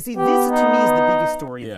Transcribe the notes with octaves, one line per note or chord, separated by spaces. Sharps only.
B3 G4
D#4